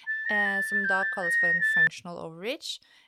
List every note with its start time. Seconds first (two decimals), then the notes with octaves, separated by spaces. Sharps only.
0.07 A6
0.26 A#6
0.46 A6
0.84 G6
1.02 A6
1.22 A#6
1.61 A6